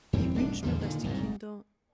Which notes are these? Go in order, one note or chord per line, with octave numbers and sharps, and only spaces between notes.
F2 E3 C4
D1 C2 C3 D4
E2 A#2 D3 G3
A#2 D3 D#3
F#1 C2 G#2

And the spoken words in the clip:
Ich wünsche mir, dass die Kinder